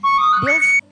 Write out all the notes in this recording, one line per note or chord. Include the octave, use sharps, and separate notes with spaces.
C#6
D#6
F#6
C#7
C#7